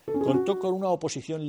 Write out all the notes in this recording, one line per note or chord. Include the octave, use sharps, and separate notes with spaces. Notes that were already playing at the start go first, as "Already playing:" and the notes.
A4
C#4
G#4
C#4
F#4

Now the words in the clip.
contó con una oposición